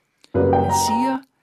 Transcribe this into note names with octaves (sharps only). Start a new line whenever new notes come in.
F#2 C#3 G3 A#3 B4
G5
A#5
A#5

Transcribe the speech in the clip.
Han siger,